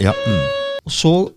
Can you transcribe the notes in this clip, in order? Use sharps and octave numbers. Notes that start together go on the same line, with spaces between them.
C#5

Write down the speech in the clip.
Ja. Mm. Og så